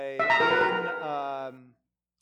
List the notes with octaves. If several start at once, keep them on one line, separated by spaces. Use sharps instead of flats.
E5
A#5
A#4
B4
A#4